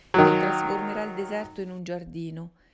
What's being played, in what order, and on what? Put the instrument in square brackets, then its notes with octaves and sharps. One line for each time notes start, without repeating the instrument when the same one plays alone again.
[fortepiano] D#3 F#3